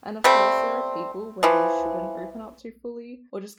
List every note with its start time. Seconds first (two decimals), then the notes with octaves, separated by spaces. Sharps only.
0.24 G3 A3 C4
1.43 E3 F3